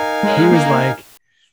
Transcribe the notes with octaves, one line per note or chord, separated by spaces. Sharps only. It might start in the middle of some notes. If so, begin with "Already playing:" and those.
Already playing: D#4 A#4 F5 G#5
G#3
A#3